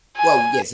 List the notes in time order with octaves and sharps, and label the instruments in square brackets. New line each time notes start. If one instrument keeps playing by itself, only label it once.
[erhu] G#5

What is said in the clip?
Well, yes.